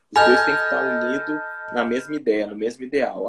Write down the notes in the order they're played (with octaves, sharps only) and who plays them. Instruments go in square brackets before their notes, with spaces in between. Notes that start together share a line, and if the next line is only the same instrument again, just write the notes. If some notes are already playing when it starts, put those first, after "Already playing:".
[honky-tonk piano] A4 D#5 [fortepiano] G#5 [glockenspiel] B5 F6 G6